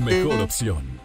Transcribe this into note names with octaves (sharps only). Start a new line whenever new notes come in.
F#3
A3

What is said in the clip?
mejor opción.